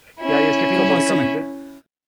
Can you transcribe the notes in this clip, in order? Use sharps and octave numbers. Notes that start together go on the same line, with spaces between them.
C#4 E4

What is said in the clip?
Y ahí es que filosóficamente